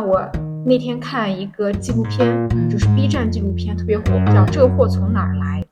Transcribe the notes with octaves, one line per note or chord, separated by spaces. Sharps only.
C#3
D#3
F#2
A#2
G#2
A#2
A#2
G#2
F2
F#2
G#2
F#2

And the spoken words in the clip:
我 那天看一个纪录片，嗯，就是 B 站纪录片，特别火，叫《这个货从哪儿来》。